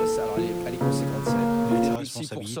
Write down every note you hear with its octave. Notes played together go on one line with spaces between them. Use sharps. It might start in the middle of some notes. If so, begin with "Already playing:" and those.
Already playing: A4
F3
C#3
A#3
F4